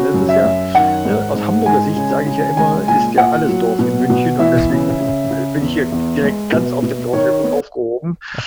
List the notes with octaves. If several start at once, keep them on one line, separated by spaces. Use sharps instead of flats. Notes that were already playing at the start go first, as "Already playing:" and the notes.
Already playing: C#3 F#4
F#2
E5
F#2
D#3 F#5
G#2
G#2
G#3 G#5
C#3
C#3
G#3 G#5
A#2 G#5
A#2 F#5
F#3
B2
B2
E3 E5
C#3
C#3
C#3
E2
E2
G#3
B2
B2
D#3 C#5
B3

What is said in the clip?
Das ist ja, ne, aus Hamburger Sicht sage ich ja immer, ist ja alles Dorf in München und deswegen bin ich hier direkt ganz auf dem Dorf hier gut aufgehoben.